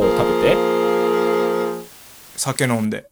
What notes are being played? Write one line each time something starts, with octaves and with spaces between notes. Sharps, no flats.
F3 A#3 G#4 C5